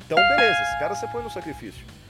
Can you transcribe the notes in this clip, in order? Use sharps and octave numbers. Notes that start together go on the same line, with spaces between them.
F5
G#5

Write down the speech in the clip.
Então, beleza, esse cara você põe no sacrifício.